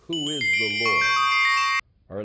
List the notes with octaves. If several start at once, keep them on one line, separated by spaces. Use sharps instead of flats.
F#7
G7
C7
D7
D7
C#6
G6
D#6
C7
A#6
E7